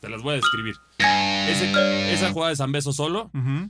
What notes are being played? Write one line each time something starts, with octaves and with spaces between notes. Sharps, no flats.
D#6 F6 F#7
G2 G#5 G#6 A#6
C#5 D5 F6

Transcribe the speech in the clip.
Te las voy a describir. Ese, esa jugada de San Beso solo,